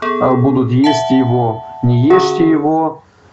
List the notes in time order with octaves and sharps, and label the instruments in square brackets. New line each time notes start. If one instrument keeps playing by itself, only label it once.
[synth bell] B3 G#4 A4
E5 F#5 A5
[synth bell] D3 C#4 G#4 [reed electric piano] F#4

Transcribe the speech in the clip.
э, будут есть его. Не ешьте его